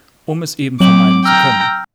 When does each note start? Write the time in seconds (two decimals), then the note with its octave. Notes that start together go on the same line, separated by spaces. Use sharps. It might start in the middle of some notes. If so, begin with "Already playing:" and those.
0.80 F#3 C4 D6 F#7
1.25 G5 A#5 E6 F6 G6